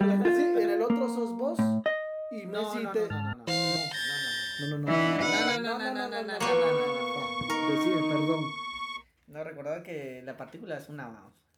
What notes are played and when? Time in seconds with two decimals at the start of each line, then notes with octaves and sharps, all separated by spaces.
0.01 G3
0.25 F4
0.90 A#3
1.59 A2
1.86 D#5
3.10 G#2 A5 F6
3.47 E3 C5 F5 C7
3.94 G6 A6 A#6
4.88 E3 B3 D4 D#4 E5 F#5
5.23 B4 F#5
6.40 A#3 B3 C#6
7.50 D#4 A#4